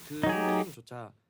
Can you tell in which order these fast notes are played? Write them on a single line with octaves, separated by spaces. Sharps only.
D#4 F#3 G#4 G4